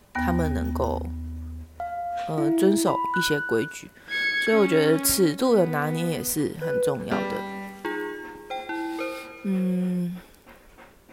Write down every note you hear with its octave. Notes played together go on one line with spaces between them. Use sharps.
D#2 B3 A#6
F5
E4
B5
F#6
G#6 C#7
C#4
B3
B4
G3
D#4 F4 G#4
C5 G5
E4
A#4 C5